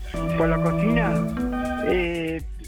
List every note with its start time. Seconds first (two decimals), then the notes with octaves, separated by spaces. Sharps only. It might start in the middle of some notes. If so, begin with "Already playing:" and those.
0.14 F#1 E3 D5
1.06 A3
1.37 B3
1.53 D#5 G5